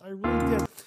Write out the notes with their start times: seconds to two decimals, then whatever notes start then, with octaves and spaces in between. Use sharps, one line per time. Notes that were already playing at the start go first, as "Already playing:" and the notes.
0.24 D#2 F4
0.42 C#3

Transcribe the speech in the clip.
I really did.